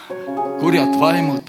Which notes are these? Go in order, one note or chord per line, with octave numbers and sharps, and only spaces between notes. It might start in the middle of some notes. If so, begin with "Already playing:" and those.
F#3 C#5
C#3
G#4
C#4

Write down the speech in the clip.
kurjad vaimud